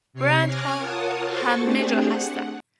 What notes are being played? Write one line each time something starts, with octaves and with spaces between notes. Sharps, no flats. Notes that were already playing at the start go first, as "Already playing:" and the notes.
C3 C#5 C7
G#5 D6 F6 F#6 G#6 A#6
F4 A#4 C#5 F#5 A5 D#6
F#4 A4 C5 C#6 A6
A3 C4 D4 G4 G#4
F#5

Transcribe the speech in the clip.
برندها همه جا هستن.